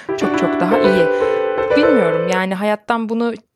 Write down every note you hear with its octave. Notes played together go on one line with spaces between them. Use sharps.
E4 G4
D4 F#4
E4
A4 C5
G4 B4
A4 C5
A4 C5
B4 D5
A4 C5